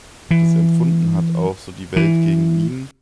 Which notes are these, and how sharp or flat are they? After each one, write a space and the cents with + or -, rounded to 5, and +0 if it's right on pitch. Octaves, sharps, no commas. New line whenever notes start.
E3 +20
E3 +5